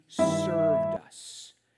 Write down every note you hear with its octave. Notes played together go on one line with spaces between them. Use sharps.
G2 D#3 E4 E5